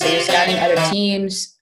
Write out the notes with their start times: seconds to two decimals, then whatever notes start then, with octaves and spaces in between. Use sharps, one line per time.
0.01 C3 F4
0.28 F#3 C4
0.48 A3
0.76 D#3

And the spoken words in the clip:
So you're scouting other teams.